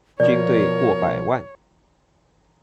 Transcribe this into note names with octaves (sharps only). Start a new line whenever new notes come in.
B2 F3 A#4 C#5 D5